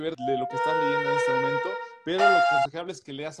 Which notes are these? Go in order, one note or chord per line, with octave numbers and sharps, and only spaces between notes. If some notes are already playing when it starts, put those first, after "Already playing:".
F5
A#4 B4
F5 G#5